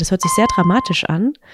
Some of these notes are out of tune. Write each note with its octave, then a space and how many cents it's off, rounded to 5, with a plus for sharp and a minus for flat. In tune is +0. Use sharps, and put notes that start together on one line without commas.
C6 +0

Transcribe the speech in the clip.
Das hört sich sehr dramatisch an,